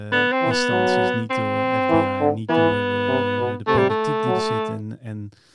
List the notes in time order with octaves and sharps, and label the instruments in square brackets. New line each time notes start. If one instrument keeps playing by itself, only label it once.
[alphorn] D3 [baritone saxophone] B3
[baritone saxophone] C4
[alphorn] E3
[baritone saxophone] B3
[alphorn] F#3
[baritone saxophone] C4
[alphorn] E3
D3
[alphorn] E3 [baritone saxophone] B3
[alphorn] C3
B2
[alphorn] C3 [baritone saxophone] A3
[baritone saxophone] G3
A3
[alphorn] F#3